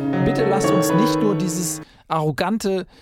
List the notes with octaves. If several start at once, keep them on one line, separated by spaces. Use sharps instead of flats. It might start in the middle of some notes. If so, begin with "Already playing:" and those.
Already playing: C#3 D#4
F#3
A3
D#3 C#5
D#3 B4